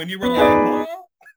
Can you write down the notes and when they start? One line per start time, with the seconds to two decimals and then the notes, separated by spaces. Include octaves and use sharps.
0.23 B3
0.37 D#4 G#4 B4 D5